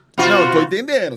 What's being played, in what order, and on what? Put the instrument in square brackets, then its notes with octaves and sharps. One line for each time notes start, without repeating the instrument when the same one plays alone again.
[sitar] B2 F4 F#4